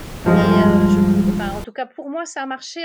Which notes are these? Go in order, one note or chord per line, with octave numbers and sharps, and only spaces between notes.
G2 F3 G#3